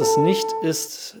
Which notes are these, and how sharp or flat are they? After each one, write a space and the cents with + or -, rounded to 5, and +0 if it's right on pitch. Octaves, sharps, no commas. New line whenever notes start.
A4 +15